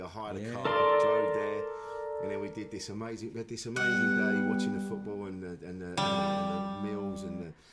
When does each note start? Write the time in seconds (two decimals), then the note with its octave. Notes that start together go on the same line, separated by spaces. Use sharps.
0.65 A4 A#4 D5 C6
3.76 G3 B3 F#5
5.97 G3